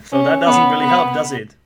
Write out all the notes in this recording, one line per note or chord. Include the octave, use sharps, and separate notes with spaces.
C#4
B3
B3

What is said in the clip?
So that doesn't really help, does it?